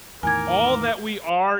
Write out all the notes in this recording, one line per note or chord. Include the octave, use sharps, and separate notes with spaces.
E2 A2 D#3 A#4 G#5 D6 G#6